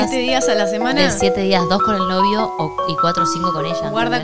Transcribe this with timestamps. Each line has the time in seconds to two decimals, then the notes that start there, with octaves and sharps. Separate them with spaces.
0.02 E4 F#5
0.28 E5
0.42 B4
0.55 E5
0.81 E4 F#5
1.20 B4 F#5
1.60 F#4 C#6
1.80 E6
2.00 C#5 C#6
2.19 B5
2.39 F#4 F#5
2.59 G#5
2.78 C#5 C#6
2.98 E6
3.18 E4 E6
3.44 C#6
3.57 G#4 C#5
3.71 E5
3.97 E4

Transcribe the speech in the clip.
siete días a la semana. De siete días, dos con el novio o- y cuatro o cinco con ella. Guarda ¿entendés?